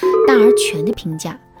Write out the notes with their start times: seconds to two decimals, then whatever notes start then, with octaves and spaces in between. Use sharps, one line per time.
0.03 F#4
0.14 A4
0.24 G#4
0.35 G#4